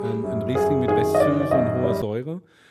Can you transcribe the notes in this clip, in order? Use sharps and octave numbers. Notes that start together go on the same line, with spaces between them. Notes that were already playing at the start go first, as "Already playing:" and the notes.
Already playing: G3 G#4
F#2
F#2 G#4
D#3 G#4
D#5
D#3 D5
D5
F#2 D#5
G3 D5